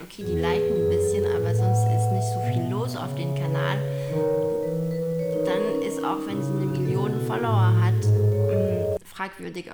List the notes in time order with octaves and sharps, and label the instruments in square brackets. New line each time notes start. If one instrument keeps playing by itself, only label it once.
[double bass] E2 [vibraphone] G#4
[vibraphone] B4
G#4
[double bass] F#2 [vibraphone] G#4
[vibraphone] A4
A4
[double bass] A2 [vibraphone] B4
[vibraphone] F#5
F#5
E5
F#5
[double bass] B2 [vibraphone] E5
[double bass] C#3
[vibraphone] B4
C#5
[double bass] D#3 [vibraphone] C#5
[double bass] E3 [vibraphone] B4
[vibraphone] B4
[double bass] D#3 [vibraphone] C#5
[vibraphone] D#4
C#4
C#4
C#4
D#4
[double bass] C#3 [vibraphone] E4
[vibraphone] F#4
[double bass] B2 [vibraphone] A4
[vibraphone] F#4
E4
F#4
[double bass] A2
[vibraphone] F#4
[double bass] G#2 [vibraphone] G#4
[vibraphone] A4
C#5
[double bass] F#2 [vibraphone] D#5
[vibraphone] E5